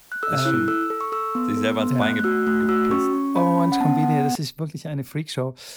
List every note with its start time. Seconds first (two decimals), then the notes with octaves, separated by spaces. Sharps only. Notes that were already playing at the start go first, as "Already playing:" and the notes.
0.12 F#6
0.23 A4 E6
0.45 E4 F#6
0.68 A4 E6
0.90 A4
1.01 C#6
1.12 A4 E6
1.35 B3
1.57 A4
1.80 B3
2.02 A3 F#6
2.19 F#6
2.24 F#4 E6
2.47 A3 F#6
2.69 F#4 E6
2.91 C#4 C#6
3.13 C#4
3.36 C#4 B5
3.58 C#4
3.72 F#5
3.80 B3 A5
4.03 B3 F#5